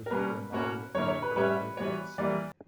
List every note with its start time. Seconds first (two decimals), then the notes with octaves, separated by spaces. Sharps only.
0.06 A#4
0.10 B2 G3 A#3 C#4 B4
0.52 B2 A#3 C#4 F#4 C#5
0.95 F#2 D3 A#3 E4 A#4 C#5
1.08 C#5
1.22 B4
1.36 G3 C#4 G4 B4 C#5 E5
1.77 E3 G3 B3 F#4 C#5
2.18 E3 G3 A#3 D5